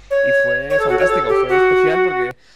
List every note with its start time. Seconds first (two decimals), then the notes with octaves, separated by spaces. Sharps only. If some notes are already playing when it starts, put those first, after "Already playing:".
0.10 C#5
0.70 C#5
0.79 A4
0.89 F#4
0.99 C#5
1.09 A4
1.29 G4
1.49 F#4